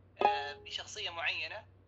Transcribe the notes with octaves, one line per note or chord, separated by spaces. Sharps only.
G#4 G#5